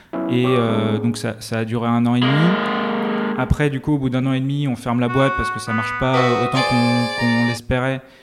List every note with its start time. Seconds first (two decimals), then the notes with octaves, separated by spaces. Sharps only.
0.13 F#3 B3 C#4 E4
0.44 G4 C#5 C#6 D6
0.68 G#3 B3 C4 D4 G#4
2.23 G#3 A#3
5.09 F#4
5.68 B3
6.14 F#4 B4 C5 E5 D#6
6.55 G#4 C5 D5
7.19 A#5